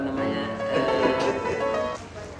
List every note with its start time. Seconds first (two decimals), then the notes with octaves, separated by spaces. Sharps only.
0.16 A2 F#3 A3 C#5
0.60 C#5
0.74 C#5
0.88 A4
1.03 B4
1.45 B4
1.60 C#5
1.74 D#5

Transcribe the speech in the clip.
namanya? eh,